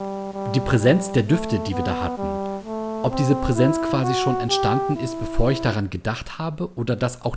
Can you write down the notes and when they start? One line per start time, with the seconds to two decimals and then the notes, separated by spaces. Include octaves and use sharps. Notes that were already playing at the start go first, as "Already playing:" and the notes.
Already playing: G3
0.33 G3
0.79 G3
1.26 A3
1.71 B3
2.18 G3
2.64 A3
3.11 C4
3.56 E4
4.02 F#4
4.49 G4
4.95 E4